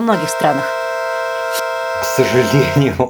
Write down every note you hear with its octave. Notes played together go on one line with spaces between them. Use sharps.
A#4 C5 E5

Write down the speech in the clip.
многих странах. К сожалению,